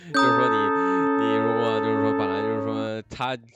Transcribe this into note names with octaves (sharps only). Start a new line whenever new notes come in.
C#4 A4 A#5 D#6 G6